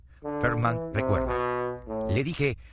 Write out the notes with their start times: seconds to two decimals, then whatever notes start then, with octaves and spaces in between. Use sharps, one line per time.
0.23 D3
0.65 E3
0.94 C3
1.26 B2
1.87 A2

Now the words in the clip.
Perman recuerda. Le dije,